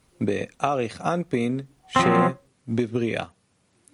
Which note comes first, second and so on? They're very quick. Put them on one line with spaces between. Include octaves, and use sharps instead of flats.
C4 F3 F#3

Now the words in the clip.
באריך אנפין שבבריאה.